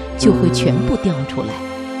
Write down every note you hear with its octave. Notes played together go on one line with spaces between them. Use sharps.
C3
B2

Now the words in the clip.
就会全部调出来。